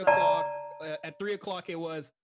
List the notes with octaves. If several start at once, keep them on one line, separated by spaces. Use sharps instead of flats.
D5 A5 A#5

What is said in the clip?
I- o'clock, uh, at three o'clock it was